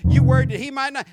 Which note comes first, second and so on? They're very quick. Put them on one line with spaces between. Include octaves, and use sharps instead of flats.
F2 D#3 C3